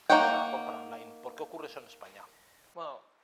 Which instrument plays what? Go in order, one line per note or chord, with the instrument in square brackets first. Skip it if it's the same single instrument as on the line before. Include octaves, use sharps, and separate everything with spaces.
[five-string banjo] A#3 D#4 C#5 F#5 G5